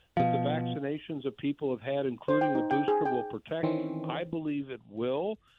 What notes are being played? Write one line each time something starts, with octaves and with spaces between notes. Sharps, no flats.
B2 F3 F5
C5
G5
D#4
G5
G#4
G5
D#3 E3 C4 C#4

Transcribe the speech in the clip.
that the vaccinations that people have had, including the booster, will protect. I believe it will,